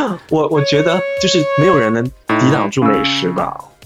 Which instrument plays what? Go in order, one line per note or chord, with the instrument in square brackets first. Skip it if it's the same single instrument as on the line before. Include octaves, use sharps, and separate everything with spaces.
[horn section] C#5
[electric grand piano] A2 D#4
[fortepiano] C#3 E6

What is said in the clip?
我我觉得就是没有人能抵挡住美食吧。